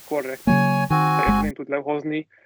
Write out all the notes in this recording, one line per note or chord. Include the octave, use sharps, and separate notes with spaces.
C#3 F#3 A#3 C#5 G#5
D#3 C4 F#4 G#5
G1 G#3